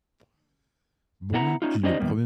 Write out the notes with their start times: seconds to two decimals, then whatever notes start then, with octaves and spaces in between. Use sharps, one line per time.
1.34 B3 E4 F#5 A#5
1.62 C#4 D#4 F4
1.83 C#4 D#4 G4 C5 D5 D#5
1.99 D#3 F3 G3 A#3 B3